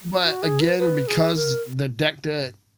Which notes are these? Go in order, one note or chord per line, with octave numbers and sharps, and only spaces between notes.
F#4
G#4
B4
B4
G#4
A#4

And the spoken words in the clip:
But again, because the deck that